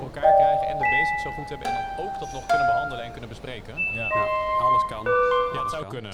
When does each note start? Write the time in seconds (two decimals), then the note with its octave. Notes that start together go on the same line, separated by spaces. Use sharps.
0.23 D5 D#5 G5
0.81 G#5 B6 E7
1.65 G5
2.49 F5
3.77 E7
4.11 D#5 C6
5.06 B4 D6
5.31 C6